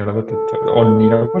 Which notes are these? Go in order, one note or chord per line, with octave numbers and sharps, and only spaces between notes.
A4